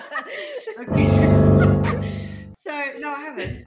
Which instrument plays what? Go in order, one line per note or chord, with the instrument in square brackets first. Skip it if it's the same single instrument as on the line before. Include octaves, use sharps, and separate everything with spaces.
[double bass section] G1 D2 G#2